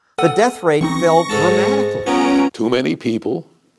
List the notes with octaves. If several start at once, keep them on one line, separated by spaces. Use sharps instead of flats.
A4 F#5 D#6 E6
E3 C4 D#4 C#6 A#6
G#2 G#3 A4 A5
G3 A3 B3 C#4 F4 A#5 D7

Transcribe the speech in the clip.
The death rate fell dramatically. Too many people,